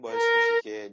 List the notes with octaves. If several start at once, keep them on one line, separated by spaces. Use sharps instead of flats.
A#4